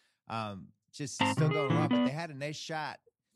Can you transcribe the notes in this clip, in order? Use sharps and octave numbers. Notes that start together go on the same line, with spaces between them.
G#2 C4 C5 A5 A#5
C3 D#3
G#4
A#2 D3 E3
B3 D5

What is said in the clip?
Um, just still going along. But they had a nice shot